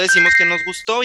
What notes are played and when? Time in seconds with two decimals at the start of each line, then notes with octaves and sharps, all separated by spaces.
0.09 G6
0.17 C7
0.26 A#6
0.35 C7